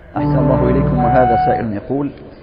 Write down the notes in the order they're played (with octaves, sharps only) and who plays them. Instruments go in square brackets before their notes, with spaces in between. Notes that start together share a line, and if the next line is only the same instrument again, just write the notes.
[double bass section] B1 D3 [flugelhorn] D4
[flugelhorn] F#5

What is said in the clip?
أحسن الله إليكم وهذا سائل يقول